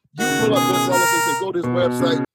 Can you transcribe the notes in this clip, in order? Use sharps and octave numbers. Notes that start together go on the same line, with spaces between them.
D#3 F#4
C#3
B2
C#3
G#4
G#4
A#4
B2
B2
C#3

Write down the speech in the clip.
you pull up Vince Ellison and say, go to his website,